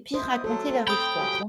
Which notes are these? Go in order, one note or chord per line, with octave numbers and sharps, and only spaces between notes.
E4 C5 D#5
F#3 A3 A4
C4 G5 B5 D#6
F#3 C#4 G4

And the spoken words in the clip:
puis je racontais leur histoire. Bon